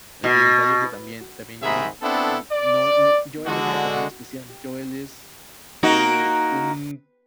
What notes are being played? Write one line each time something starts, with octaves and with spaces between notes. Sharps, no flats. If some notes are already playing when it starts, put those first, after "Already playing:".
B2
G#2 C3 D#3 G#4 E5 B5
B3 C4 D4 E4 A4
D5
D3 G#3 F#4
A#3 D#4 F#4